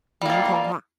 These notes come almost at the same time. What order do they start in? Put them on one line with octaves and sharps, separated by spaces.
G3 A#3 F4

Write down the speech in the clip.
语音通话，